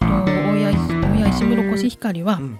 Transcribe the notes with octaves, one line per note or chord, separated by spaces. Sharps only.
A1
D3
E2
E3
F#1
B1
G3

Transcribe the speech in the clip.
と大谷石大谷石室コシヒカリは、うん。